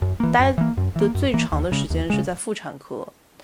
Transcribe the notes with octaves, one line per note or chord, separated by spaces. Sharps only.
F#2
E3 A#3
F#2
E3 A#3
F#2
E3 A#3
F#2
E3 A#3
D#2
C#3 G#3
D#2
C#3 G#3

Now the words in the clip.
待的最长的时间是在妇产科，